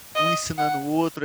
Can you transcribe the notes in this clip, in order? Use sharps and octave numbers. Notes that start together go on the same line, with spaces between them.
D#5
F#5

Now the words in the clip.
um ensinando o outro.